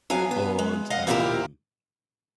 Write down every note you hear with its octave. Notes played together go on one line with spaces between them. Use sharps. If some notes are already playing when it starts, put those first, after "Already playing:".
F2 F#3 F5 G#5
B3
G#3
D#5 F5 F#5
A#2 F3 E4 F#4 G4 A#4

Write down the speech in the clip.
Und ähm,